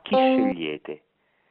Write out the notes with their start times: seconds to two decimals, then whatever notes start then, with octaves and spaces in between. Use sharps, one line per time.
0.13 C4